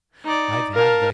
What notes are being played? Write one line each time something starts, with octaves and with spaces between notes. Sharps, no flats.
D#4 D5
A#4 F5 A5